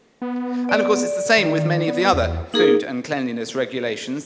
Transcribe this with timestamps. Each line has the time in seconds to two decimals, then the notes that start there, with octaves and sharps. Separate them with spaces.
0.22 B3
0.69 D5
1.38 D#3
1.88 B3
2.13 E2
2.54 A#3 D#4 G#4 A#4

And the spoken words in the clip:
And of course, it's the same with many of the other food and cleanliness regulations